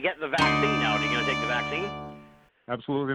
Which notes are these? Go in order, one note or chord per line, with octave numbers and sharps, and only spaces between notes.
D2 D#4 D5 C6